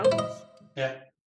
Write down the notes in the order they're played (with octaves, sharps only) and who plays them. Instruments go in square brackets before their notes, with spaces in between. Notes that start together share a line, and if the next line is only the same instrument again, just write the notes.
[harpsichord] C5
E4
D#5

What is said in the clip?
ouders. Ja.